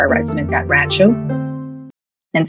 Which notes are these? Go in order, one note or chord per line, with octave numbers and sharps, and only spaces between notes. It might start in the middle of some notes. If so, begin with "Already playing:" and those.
Already playing: F2
A#3 A#4
D#3
A3 A4
F2
G4
D3 F4
A4
G4
D3
A3 A4
D3
C4 C5